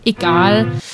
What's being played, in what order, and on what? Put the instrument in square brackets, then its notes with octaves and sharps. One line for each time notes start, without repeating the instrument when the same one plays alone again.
[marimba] A2 [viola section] F3 B3 F4
[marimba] B2
A2
B2
D3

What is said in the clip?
egal.